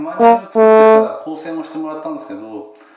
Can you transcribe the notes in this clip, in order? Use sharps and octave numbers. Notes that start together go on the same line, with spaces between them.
A#3
A3